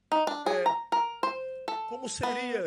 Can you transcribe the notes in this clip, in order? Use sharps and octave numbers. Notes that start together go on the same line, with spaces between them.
D#4
D4
G#4
A#5
A#4
C5
A4
B3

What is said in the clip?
é como seria,